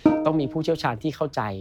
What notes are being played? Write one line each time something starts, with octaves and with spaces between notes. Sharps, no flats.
D#4